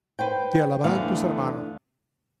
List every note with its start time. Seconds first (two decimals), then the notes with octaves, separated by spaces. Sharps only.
0.19 B4 C5 G5
0.84 E2 D3 A3 F5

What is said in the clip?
te alabarán tus hermanos,